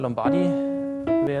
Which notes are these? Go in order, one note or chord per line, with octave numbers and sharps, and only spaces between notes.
C#4
E4